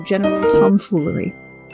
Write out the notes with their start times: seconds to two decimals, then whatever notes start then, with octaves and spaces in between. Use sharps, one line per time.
0.23 D#4 D#5
0.42 A#4
0.53 D#3